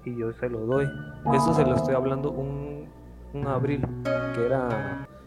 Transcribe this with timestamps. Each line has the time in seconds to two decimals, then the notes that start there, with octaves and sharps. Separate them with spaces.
0.72 D2 F#6
1.26 D2 C#3 A#3 E4 G#4
1.56 D#2 B3 C5 E5
3.43 B2
4.05 C#4 D#5
4.70 C#3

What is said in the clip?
Y yo se lo doy. Esto se lo estoy hablando un, un abril, que era